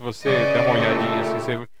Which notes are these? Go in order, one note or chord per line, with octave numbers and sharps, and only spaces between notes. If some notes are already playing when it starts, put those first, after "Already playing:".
C#3 B3 D5 D#5
A#2 A3 E4 G4